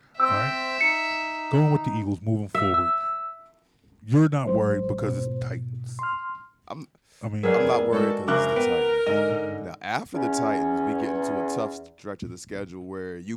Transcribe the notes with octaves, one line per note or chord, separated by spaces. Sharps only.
C4 C5 E5 G5 E6
D#4 C#7
E5
E6
A1 F#3 G#3 C5
G#2 B2
C6 F6
D2 A2 F#3 D4 G#4 A#4 B4 D5
F2 B3 A5
G#3 D4 F#4 A4
F#1 A#4 D6 F#6
B3 B4 F#5 G5 D7
G#2 D3 D#5
E2 C#4